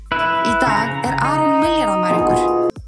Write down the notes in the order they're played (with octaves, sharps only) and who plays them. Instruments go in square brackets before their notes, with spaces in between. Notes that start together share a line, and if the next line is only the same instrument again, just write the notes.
[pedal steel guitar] E4 B4
C#3 A#5
D#4
[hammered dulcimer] B2 F4 G#4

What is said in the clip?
Í dag er Aron miljardamæringur.